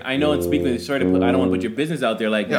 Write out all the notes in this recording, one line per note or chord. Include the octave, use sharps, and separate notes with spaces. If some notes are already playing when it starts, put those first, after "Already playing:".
F2
F#2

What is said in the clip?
I know, and speaking, sorry to put, I don't want to put your business out there like Yeah.